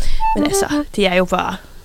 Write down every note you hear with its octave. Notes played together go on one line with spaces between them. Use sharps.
A5
D4
G4
D4